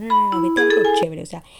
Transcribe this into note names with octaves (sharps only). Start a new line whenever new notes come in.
B5
E4
G#4
A4
G#5